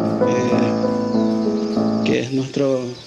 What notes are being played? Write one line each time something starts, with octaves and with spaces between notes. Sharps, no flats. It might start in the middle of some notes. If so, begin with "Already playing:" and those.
Already playing: A1 G#2 F3
B3
A1
B3
A2
G#3
A1